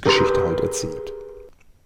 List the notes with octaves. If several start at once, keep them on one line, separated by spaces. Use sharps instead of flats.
G4 G#4 A#4 B4 B5 C6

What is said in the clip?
Geschichte halt erzählt.